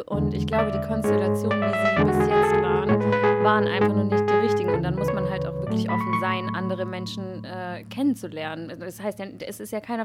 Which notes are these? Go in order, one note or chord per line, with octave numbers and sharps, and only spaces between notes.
E2 D3 G#3
E5
D5
G#2 G#3 C#5
D5
E5
E5
E5
E2 D3 G#3 D5
F#4
G#4
G#4
A4
A2 G#3 C#5
B4
B4
G#4
G#2 G#3 G#4
G#4
G#4
B4
D2 C#3 E3 A4
B4
C#5
A2 F#3 A3 D5
B5
C#6
C#6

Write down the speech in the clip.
und ich glaube, die Konstellationen, wie sie bis jetzt waren, waren einfach noch nicht die richtigen. Und dann muss man halt auch wirklich offen sein, andere Menschen äh, kennenzulernen. Das heißt, ja, es ist ja keiner